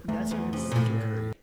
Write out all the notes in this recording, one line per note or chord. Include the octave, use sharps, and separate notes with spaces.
E2 A3
E2
F2
A#2
A2